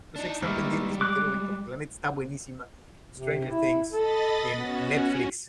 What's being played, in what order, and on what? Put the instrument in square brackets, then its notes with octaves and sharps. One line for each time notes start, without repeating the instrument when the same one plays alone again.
[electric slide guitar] D4 D#4
[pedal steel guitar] D#3 E3 A#3 [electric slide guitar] G3 G#3
[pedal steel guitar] D6 F#6
[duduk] C3
E4
[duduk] A4 [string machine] D#5 B5 A6
[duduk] B3 [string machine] C#4 F#4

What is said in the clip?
Entonces hay que estar pendientes, mi querido Víctor, porque la neta está buenísima. Stranger Things en Netflix.